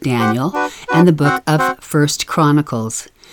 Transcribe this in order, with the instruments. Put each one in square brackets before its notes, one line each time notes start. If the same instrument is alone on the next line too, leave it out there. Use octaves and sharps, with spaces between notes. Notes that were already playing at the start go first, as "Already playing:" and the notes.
[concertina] G4 C5 F#5
D4 F#4 B4
D4 F#4 B4
C4 F#4 C5 F#5
C4 F#4 C5 F#5